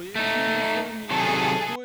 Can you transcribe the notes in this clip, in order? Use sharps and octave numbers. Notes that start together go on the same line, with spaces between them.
A3 D#4
C3 D#3 F#3 G#4 A4